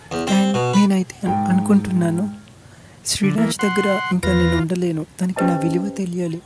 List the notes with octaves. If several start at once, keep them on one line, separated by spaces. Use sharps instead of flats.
E2
C4
B2
B4
G#2 G5
D3
E3 A#3
F#5 C6
E2 F4 B4 A#6
C#4 G4 B4 C5 D#5 A5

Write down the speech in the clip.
అండ్ నేనైతే అనుకుంటున్నాను శ్రీరాజ్ దగ్గర ఇంకా నేను ఉండలేను. తనకి నా విలువ తెలియాలి.